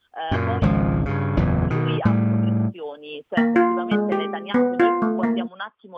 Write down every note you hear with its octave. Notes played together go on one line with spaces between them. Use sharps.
F#2 A#2
G#1 C#2 B2 F3
G2 C#3
F#1 E2 A#2 E3
B2 D#3
A2 G3
A#3
F4
G#3
G4
B3
F4
A3
A#3